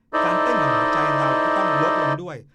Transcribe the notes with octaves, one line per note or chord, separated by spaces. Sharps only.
D#4 E4 A4 C5 D5 D#5